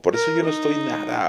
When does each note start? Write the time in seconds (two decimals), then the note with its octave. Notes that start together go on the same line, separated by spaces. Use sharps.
0.14 A#4
0.45 D#4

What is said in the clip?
Por eso yo no estoy nada